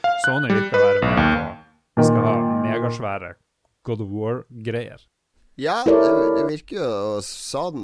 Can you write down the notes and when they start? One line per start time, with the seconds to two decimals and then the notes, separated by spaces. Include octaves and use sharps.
0.04 F5
0.24 F#6
0.50 G3
0.74 B4
1.02 B1
1.17 D#2
1.97 A#2 D#3
5.86 E4 G4 A4 A#4 C#5 D5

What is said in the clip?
Sony virker å være mer på Vi skal ha megasvære God of War-greier. Ja, det, virker jo sånn.